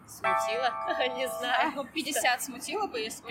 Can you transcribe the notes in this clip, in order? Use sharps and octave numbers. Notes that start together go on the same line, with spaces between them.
E5 G5 A5 C#6 D6